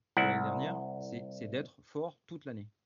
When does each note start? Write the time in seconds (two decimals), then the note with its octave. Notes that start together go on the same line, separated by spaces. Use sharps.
0.17 C2 E4 F#5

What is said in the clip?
que l'année dernière, c'est, d'être fort toute l'année.